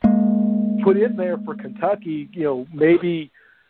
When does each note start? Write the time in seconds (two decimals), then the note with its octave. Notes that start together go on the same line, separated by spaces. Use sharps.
0.04 G#3 A#3